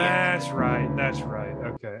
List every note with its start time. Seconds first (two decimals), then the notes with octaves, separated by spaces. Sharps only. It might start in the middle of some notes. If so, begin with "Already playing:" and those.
Already playing: E2 C#3 D5 B5
0.56 E1 D2 C#3 E3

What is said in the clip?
that's right. That's right. Okay.